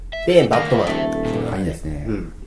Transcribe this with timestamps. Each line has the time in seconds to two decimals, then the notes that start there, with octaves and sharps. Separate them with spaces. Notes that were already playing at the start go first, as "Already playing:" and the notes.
0.13 E5
0.30 A4
0.53 D3 D#3 A3 A#3
0.69 C5 E5
0.87 D#1 A3
1.24 A#2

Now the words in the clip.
で、バットマン、その中あいいですねうん。